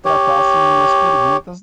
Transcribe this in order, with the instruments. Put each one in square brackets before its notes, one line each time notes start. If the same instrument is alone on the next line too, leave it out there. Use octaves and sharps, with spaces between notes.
[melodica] G4 C#5